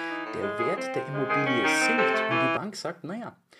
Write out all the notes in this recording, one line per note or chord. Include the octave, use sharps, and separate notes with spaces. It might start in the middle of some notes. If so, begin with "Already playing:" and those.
Already playing: E3
D#4
A2
G#3
A2 G#4
C4
C3
G#3
D#3 G#4
C#4
D#3
C4
C3 A4
A3
E3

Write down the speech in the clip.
Der Wert der Immobilie sinkt und die Bank sagt, naja,